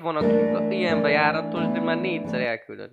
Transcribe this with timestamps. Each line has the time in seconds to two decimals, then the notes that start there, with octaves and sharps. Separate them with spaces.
0.20 E3 A3 A#3 D4 A#4
0.89 E3 A3 A#3 D4 A#4
1.56 E3 A3 B3 D4 B4
2.24 E3 A3 D4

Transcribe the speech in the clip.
van, aki ilyenben járatos, de már négyszer elküldött